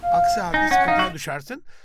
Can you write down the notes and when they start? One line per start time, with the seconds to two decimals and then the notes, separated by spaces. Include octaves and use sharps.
0.02 F5
0.54 D#4 G#5
0.71 C#4 F#5
0.88 D#4 F5
0.99 F#4